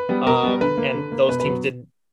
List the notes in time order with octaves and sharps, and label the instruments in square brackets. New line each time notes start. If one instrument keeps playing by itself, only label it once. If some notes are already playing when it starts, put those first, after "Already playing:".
Already playing: [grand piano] B4
G3 B3
B2 A#4
G3 B3
D3 B4
A#3
D3
A#3
B2 B4
B4
F#3 B3